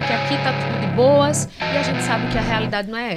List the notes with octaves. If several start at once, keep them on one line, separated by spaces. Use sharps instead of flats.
G#2 C#3 F#3 C#5 G#5
F#2 E3 F#4 D#5 A5
B2 D#3 F3